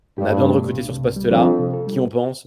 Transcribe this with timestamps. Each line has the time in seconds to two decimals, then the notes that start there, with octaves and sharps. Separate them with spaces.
0.18 G2 G4
0.32 D4
0.46 A3
0.60 B2
0.74 C2
0.89 C3
1.03 C2
1.16 G3
1.31 F2 D4
1.45 A4
1.59 C3
1.73 A4
1.87 G3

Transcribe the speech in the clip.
on a besoin de recruter sur ce poste-là. Qui on pense?